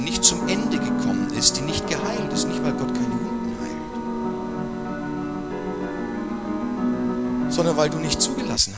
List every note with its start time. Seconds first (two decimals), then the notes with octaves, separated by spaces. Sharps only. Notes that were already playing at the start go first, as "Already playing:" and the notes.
Already playing: A#2
0.08 F#3 A#3
0.24 F2
0.40 D3 G#3 B3 D4
0.56 F2
0.72 D3 G#3 B3 D4
0.88 B2
1.04 F#3 D4 F4
1.21 B2
1.35 F#3 D4 F4
1.51 F#2
1.67 D#3 G#3 D#4 G#4
1.84 F#2
1.99 D#3 G#3 D#4 G#4
2.15 D3
2.31 F#3 B3 D#4
2.47 D3
2.63 F#3 B3 D#4
2.78 F#3
2.94 A#3 F4 B4
3.10 F#3
3.27 A#3 F4 B4
3.43 D#3
3.57 A#3 D#4 F#4 B4
3.74 D#3
3.90 A#3 D#4 F#4 B4
4.06 F#2
4.21 D3 F#3
4.38 F#2
4.54 D3 F#3
4.70 D3
4.85 F#3 D4
5.01 D3
5.17 F#3 D4
5.34 F#3
5.50 D4 F4 G#4 B4
5.66 F#3
5.80 D4 F4 G#4 B4
5.98 A#2
6.13 G#3 D#4
6.29 A#2
6.45 G#3 D#4
6.61 B2
6.77 F#3 B3
6.92 B2
7.09 F#3 B3
7.24 F2
7.40 D3 F3
7.57 F2
7.72 D3 F3
7.88 F#3
8.04 A#3 D#4 G#4 B4
8.19 F#3
8.36 A#3 D#4 G#4 B4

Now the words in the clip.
nicht zum Ende gekommen ist, die nicht geheilt ist, nicht weil Gott keine Wunden heilt, sondern weil du nicht zugelassen